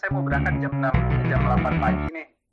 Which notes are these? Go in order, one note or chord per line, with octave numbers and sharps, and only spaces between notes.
C#3
D2
C#3
C#3
B1 E3
D3
B2
E3
B1 D3
D2 E3
E3
D2
F#3